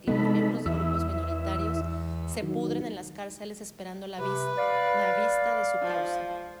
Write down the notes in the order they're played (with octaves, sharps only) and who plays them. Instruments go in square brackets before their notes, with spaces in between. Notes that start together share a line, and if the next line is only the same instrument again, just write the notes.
[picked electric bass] C3 G#3 B3 [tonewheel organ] D#4 A4 B5
[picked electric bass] E2 [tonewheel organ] E3 E5
[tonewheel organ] D#3 F#3
[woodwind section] C3 [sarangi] B4
[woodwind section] D5 F5
[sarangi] F3